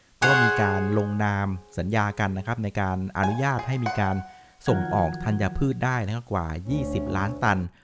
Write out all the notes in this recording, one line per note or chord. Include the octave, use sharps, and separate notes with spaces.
G#4 C5 C#5 F#5
G#5
G#4
F#5
D#3 F3 F#3 A#4 F#5 G#6
D2 C#4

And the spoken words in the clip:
ก็มีการลงนามสัญญากันนะครับ ในการอนุญาตให้มีการส่งออกธัญพืชได้นะครับกว่า 20 ล้านตัน